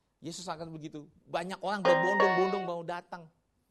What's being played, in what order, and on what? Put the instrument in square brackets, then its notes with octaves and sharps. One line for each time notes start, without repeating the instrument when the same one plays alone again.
[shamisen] C4 [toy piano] A4 C5 D5 [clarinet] A#5
[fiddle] F#4 [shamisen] C#5 [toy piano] D#5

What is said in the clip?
Yesus akan begitu. Banyak orang berbondong-bondong mau datang.